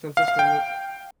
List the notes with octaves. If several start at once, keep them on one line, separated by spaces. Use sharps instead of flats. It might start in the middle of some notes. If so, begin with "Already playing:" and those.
F5
F5
G5